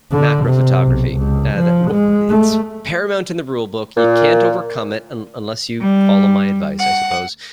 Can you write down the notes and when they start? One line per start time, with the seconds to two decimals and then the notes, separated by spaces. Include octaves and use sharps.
0.11 D3
0.46 C3
0.85 B1
1.16 C#2
1.58 F3
1.91 G#3
2.29 A3
3.96 A#2
5.80 G3
6.79 F#5